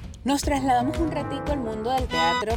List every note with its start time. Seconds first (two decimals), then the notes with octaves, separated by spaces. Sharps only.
0.45 B2
1.13 D3 E3 C4
1.62 D2
2.10 B3 B4 D#6